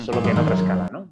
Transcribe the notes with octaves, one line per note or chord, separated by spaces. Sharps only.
A#2
G#3
D#3
F#2